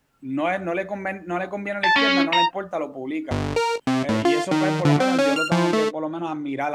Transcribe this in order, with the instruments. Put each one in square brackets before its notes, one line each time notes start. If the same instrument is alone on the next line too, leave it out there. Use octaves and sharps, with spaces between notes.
[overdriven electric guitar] A5
C#4
A#5
[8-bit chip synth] G1
A#4
C3
A2
F4
D#3
D3
C4
C#4
F6
F3
A3